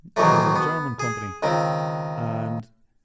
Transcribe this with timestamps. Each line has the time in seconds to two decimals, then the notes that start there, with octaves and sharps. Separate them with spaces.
0.16 G#2 B2 D#3 E3 F#3 A3
0.56 B3
0.99 G#4
1.43 C#2 D#3 C4